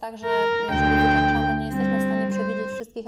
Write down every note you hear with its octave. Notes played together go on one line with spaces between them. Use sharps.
A#4
D2 G5
G3 C4
C5